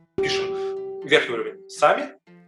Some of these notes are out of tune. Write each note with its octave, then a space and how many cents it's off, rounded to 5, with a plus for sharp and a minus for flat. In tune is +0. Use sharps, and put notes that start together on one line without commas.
G4 -20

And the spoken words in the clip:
пишем верхний уровень сами,